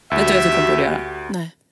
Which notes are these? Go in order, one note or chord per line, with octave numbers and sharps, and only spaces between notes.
D2 F#4 G4 E5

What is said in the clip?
Vet du vad jag tycker hon borde göra? Nej.